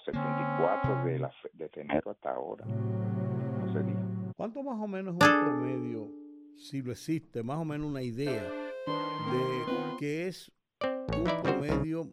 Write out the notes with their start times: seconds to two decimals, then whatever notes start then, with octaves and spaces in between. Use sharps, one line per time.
0.13 D3 A#3 C4 C#4
0.84 C3
2.60 A2 C3 F#3
5.21 D4 G#4 A4
8.27 D4 G#4 C5 E5 F5
8.87 D#3 D4 B4 C6
9.27 A#3 C4 G5
9.67 B3 C4 F4 B4
10.81 C4 D5
11.09 A1 C#5
11.26 E3 D#4 E4 D5
11.45 C#3 G3 C4 F#4 C5
11.69 C2 C#3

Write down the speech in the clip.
74 de, la, de enero hasta ahora, como se dijo. ¿Cuánto más o menos es un promedio, si lo existe, más o menos una idea de qué es un promedio